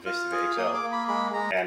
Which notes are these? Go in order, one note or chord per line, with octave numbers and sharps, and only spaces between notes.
F4 F6
G#4
A#3 D#6
D6
A#3
B5
G#3 B5
G#3 A#5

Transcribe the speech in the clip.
Vis TV XL. En